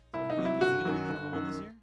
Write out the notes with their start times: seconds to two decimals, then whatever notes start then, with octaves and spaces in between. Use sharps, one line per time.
0.14 C2 E4
0.30 D#4
0.37 C3 F#3
0.45 E4
0.61 G1 F#4
0.85 F#2 D#3 F#3
1.09 G1
1.33 F#2 D#3